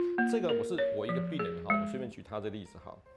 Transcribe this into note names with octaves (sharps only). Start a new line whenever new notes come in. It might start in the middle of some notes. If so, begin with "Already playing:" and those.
Already playing: F4
A#3
A#4
C#5
F3
G#4
G#3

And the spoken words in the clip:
这个我是我一个病人哈，我随便举他的例子哈，